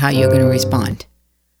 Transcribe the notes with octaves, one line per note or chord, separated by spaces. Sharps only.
G2 C3
G2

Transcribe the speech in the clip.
how you're going to respond.